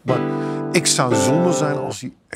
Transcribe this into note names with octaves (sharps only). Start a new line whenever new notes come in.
D3 G3 B3 E4
C3 G3 D4 A4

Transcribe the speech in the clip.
Maar ik zou zonde zijn als, hij,